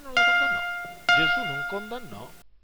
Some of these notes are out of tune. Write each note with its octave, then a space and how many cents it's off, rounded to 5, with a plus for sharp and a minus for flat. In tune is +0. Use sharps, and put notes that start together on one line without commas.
F5 +10
F5 +15